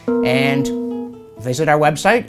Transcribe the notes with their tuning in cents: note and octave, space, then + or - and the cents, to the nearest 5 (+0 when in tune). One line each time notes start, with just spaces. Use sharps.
B3 +0 A#4 +0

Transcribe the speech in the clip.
And Visit our website.